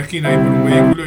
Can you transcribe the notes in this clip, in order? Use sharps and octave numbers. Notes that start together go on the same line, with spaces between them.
C3 G3 C4 E4
C3 G3 C4 E4